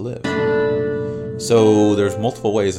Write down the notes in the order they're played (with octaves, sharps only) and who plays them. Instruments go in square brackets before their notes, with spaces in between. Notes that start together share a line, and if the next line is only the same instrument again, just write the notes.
[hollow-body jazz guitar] C2 F#2 A#2 [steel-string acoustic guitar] A3 [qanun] D4 B5
[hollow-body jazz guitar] C4